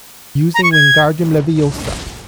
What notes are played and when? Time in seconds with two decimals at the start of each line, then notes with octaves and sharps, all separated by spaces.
0.54 A#5
0.63 C#6
0.72 G#6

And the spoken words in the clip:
using Wingardium Leviosa